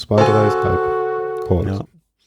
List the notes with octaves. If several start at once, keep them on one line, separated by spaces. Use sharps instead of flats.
C#3 F#4 A4 C5 G#5